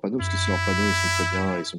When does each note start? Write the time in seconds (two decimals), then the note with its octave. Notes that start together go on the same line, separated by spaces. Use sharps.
0.20 F#2 E4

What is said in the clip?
panneaux, parce que si leurs panneaux ils sont très bien, ils sont